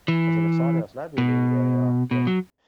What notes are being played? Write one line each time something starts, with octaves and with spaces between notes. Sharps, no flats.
E3
B2
B2
F#3